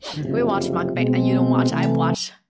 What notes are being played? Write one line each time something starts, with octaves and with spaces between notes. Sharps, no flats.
F#1 F2 C3 F3
B2 G#3 C4
C3 E3 A3